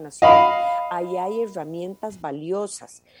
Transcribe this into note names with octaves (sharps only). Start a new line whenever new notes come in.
D#5 F5 B5